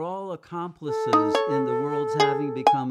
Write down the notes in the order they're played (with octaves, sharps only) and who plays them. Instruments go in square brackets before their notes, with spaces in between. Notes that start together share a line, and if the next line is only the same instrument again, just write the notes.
[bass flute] A4
[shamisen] D#4
C#5
G#4
G#5